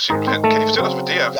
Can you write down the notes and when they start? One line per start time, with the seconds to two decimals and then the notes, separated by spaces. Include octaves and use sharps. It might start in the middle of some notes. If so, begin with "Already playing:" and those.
0.10 G#2 D#3 G#3 D#4 D#5
0.27 C4 C5
0.44 A3 A4
0.78 C#3 F#3 C4